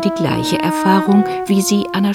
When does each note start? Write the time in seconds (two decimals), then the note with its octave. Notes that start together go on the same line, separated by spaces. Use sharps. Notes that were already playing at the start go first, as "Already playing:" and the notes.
Already playing: E4
0.27 A#2 D#4
1.06 C3 E3 F#4
1.45 F4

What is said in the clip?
die gleiche Erfahrung, wie sie Anna